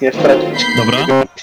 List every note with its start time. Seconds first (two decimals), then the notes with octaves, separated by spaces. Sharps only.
0.14 D#3 F#3 A3 C4 F4
0.56 D#2 B3 B5 G6 B6 C7